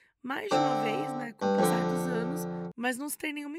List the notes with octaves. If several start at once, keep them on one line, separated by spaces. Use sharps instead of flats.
D3 C4 D6
G2
F2 D3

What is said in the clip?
mais de uma vez, né, com o passar dos anos, mas não se tem nenhuma